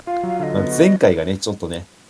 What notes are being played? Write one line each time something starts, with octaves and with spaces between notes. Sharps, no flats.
F4 F5
F#3 F5
D3 D#5 F5
B3
F#4